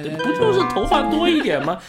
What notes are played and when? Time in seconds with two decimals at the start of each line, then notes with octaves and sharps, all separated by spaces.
0.19 B4 G6
0.39 B2 F3
0.60 B3 C6 D6
0.79 F5
0.92 A2 G#5